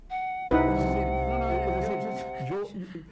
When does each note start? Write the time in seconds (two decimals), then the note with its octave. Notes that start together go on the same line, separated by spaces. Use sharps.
0.10 F#5
0.51 C2 C3 D#4 E4 B4 F#5